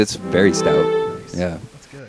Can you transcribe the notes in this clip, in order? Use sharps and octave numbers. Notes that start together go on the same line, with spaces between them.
E3 G3 C4
A4